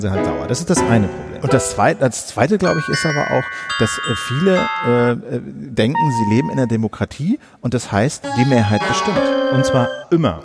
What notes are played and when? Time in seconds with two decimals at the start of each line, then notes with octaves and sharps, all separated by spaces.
0.15 B3 D#4 E4 G#4
0.76 D#2 F#3 C4 A5 B5
1.47 G4 B4 E5
2.64 C#6 F#6 G6 D7
2.93 F#6 G6 A6 A#6 C7 F#7
3.10 B6
3.69 C#6 D#6 F6 G#6 F7 G7
4.03 D#6 F7 G7
4.56 A5 D#6 E6 G#6 C7
5.95 A#5
8.24 C#4 G#5
8.80 F#3 G3 A3
9.16 C4 C#4 D5 G6